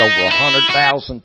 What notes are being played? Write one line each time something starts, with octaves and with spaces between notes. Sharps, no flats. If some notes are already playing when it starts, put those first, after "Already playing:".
Already playing: D#4
E4
F#4